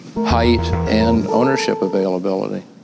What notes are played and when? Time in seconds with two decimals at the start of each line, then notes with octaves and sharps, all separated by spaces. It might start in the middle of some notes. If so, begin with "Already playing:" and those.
0.16 A3 A#4
0.30 E2
0.44 E2
0.58 E2
0.72 E2
0.86 E2
1.00 G2 A#4
1.14 G2 A#4
1.28 A4